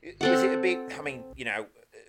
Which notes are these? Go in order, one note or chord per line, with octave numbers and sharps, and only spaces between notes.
C4 A4 F#5